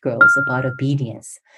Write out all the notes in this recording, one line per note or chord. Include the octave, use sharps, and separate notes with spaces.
F6